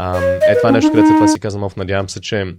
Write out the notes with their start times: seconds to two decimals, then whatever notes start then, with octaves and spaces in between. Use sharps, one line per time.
0.14 C#5
0.41 D#5
0.54 B4
0.68 C#4
0.81 D#4
0.95 D#4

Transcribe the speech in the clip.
е това е нещо, където след това си казвам, надявам се, че